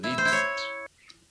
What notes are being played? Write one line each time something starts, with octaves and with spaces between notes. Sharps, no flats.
E4
E5
C5
E4
C#5